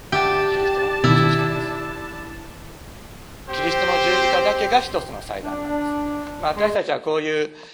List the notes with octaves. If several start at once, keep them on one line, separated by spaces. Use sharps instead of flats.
D4 G4 E5 F#5 A5
B2 D#3 E4
C4 G4 C5
D4
G#3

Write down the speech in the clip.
キリストの十字架です。キリストの十字架だけが一つの祭壇なんです、まあ、私たちはこういう